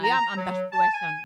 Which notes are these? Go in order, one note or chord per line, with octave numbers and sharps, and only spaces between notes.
A#5
F#3
A5
G#5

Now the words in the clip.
aquí em, em destrueixen.